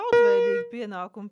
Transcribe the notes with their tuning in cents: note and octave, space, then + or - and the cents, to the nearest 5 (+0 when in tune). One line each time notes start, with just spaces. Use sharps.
A#4 +35